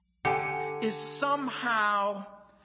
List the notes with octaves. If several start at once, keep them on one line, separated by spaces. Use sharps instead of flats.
D3 G4 G#5 C#7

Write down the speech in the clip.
is somehow